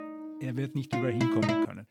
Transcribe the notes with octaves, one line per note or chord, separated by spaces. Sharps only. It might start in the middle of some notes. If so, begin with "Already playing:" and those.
Already playing: D#4
F4
E4
D#4
E4